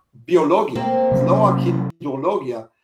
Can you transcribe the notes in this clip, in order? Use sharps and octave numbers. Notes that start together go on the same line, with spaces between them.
A#3 C4
C3 F#3 C#4